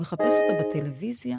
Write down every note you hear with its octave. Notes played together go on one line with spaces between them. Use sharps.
D#4 G#4 C5 D#5